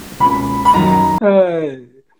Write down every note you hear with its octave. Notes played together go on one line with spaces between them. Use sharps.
C#2 B2 A#3 C#4 B5
B5
F#2 D#3 F#3 A#3 D#4 A#5
A#5